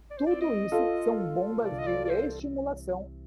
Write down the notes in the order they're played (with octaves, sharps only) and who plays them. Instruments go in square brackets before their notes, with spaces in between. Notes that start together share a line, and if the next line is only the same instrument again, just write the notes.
[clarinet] D5
C5
D5
D#5
[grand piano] F4 A4
[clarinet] D5
D#5
D5
D5
C5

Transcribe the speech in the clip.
tudo isso são bombas de estimulação